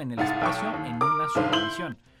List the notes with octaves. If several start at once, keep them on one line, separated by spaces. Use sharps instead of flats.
C2 G#2 F5 F#5 A6
B1 G5 C#6
D#2
A#4 D6
B1 G#2 D3 B4 C5 F5
E4 C6 G6 F#7